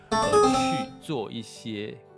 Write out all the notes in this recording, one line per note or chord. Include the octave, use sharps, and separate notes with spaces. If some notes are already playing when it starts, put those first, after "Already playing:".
A3
D4
G#4
C4
C4